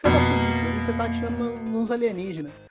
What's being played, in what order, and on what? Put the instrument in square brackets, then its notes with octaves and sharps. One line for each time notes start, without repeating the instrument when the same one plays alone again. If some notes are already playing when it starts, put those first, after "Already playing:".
[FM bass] F2 [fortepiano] B2 [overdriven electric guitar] A#3 A#5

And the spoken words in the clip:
você é da polícia. E você tá atirando nos alienígenas.